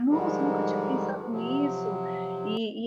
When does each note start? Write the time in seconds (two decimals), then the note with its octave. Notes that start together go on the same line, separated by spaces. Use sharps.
0.09 G#2 D3 D#3 F3 G3 G#3
1.29 C3 F3 F#3